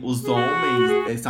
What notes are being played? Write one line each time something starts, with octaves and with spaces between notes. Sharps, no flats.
G#4
F#4
F#4
G#4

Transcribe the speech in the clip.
os homens. Essa